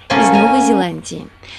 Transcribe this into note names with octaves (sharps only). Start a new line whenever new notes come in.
A#3 C#4 A4 F5 F#5 G#5
C#4 G#5 A#5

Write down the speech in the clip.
из Новой Зеландии.